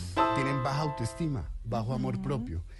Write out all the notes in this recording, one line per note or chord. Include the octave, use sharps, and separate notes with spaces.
E4 C5 A5 D#6 E6